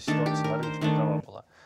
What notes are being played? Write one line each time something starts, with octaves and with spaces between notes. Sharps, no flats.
D#3 A3 D4 A4
G4
A#4
C5
D#3 A3 D4